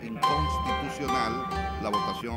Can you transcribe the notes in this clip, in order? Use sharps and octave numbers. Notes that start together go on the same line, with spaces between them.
G4 C5 C6
G4 C5
G4 C5 D6
G4 D5
G4 D5 C6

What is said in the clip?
inconstitucional la votación